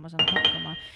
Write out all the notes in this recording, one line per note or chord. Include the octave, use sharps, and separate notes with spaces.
F7
G7
A#6
G7